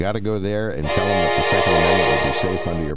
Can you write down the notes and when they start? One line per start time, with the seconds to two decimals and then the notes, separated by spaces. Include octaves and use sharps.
0.84 F4 F#4 G#4 A#4 D5 D#5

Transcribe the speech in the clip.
got to go there and tell them that the Second Amendment will be safe under your